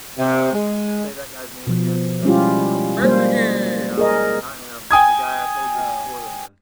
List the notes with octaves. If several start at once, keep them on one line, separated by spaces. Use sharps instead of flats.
C3
G#3
B2 F3
G3 G#3 C#4 E4 F4 G4
G3 G#3 A#3 C5
G#4 A#4 D#5
G5 G#5 D#6 G#6